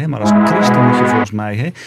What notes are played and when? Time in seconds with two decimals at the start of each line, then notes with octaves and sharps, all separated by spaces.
0.19 G#2 G#3 E4
0.58 B2 G#3 B3